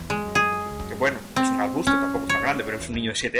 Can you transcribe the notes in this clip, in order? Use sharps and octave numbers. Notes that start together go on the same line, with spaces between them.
G#3
G#4
C4
C#4
C#5